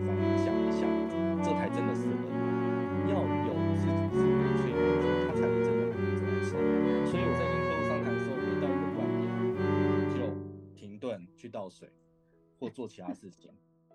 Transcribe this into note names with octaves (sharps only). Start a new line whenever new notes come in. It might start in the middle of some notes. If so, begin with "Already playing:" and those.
Already playing: G2 F#3
E4
D2 D3 F#3
E4
F#2 E3 E4
D4
A#2 F#3 C#4
B3
A#2 F#3 C#4
G2 D3 F#3
D4
G2 E3 E4
E4
D2 C#3 F#3 F#4
G4
E2 D3 F#3 A#4
B4
A#2 F#3 A#4
G2 F#3 G4
G4
D2 D3 F#3 A#4
B4
E2 B2 F#3 C#5
A#2 F#3
G4
F#2 D3 F#3 G4
C#4
A#2 F#3 E4
F#4
G2 D3 F#3 G4